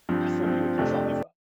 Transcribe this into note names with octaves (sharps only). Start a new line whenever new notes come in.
G2 F3 C4
G2 F3 C4
F2 C3 A3 D4